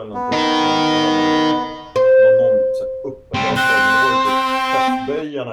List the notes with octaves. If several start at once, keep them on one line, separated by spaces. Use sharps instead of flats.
B3
D#4 A#4
C5
G3 C4
C4 F#6
G5